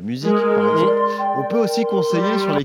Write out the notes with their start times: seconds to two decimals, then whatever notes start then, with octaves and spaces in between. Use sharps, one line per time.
0.24 G#3 A#4
0.56 C6
0.87 D5
1.18 G5
1.51 A#4
1.83 C6
2.14 G3 D5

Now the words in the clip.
musique, par mmh. exemple. On peut aussi conseiller sur les